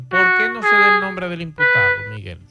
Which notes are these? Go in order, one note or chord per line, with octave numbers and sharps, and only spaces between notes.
F#4
G#4
B4